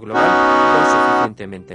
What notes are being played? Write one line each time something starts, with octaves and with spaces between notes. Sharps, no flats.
B3 C#4 D#4 F#4